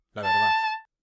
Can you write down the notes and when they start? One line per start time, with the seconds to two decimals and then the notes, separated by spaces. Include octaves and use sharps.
0.24 A5